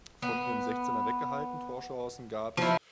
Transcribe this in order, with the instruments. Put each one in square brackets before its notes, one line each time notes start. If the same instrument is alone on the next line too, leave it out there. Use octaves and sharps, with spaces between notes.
[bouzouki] B3
F3 E4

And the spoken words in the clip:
von ihrem 16er weggehalten. Torchancen gab es